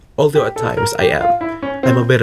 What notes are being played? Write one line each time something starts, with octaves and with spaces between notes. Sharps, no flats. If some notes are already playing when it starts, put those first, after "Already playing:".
G4
A4
A#4
G4
F4
E4
C#4
C4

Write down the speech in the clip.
Although at times I am. I'm a bit